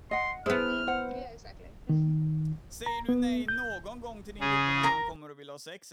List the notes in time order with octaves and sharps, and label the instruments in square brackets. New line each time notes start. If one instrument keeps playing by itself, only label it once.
[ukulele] D#5 F#5 [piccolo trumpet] C6
[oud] B3 E4 [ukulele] G#4 C5 [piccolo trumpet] F6
[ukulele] C5 F#5
[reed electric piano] D#3
A#5
B3
G6
[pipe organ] C#3 G#4
[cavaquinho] A#4 A#5